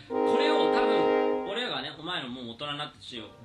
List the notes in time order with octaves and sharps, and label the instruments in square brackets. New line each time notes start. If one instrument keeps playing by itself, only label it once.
[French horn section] C4 D#4 G#4 A#4